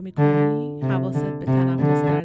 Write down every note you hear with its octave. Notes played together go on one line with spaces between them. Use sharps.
D3
C3
D3
C3
D3